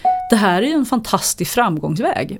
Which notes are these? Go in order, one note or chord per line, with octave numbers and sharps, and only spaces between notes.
F#5